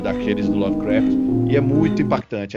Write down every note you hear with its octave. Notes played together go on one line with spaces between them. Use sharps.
B3
G#3
D#3
D#3
C4
G3
A#2
F4
G#3
B2